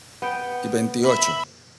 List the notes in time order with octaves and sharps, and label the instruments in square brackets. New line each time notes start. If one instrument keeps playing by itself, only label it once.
[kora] B3 G5
[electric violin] E5 B5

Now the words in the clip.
y 28.